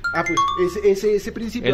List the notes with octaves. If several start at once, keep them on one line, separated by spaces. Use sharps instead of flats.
F6
A6
C7
C#6
D6